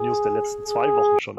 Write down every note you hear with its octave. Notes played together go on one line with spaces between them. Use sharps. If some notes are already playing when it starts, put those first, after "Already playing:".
Already playing: G#4
G#4